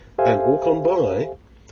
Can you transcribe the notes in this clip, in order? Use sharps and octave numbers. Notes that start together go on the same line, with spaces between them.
G4 A4 C5 E5 F5 G#5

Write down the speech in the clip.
and walk on by,